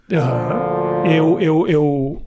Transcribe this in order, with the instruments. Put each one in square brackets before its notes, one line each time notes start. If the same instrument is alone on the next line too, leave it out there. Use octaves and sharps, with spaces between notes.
[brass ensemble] D2 A#2 D3 F3